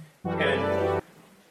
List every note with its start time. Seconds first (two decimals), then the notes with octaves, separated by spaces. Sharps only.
0.24 F#2 E3 G3 F#4
0.34 A4
0.44 B4
0.53 D5
0.62 A4
0.72 G4
0.81 F#4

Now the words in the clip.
and